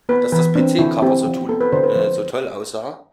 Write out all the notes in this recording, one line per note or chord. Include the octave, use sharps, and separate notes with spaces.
B3 B4
E3 B4
C4 D4
D3 E4
C4 G4
F3
B3 A4
B4
D3 C5
B4
F3 C5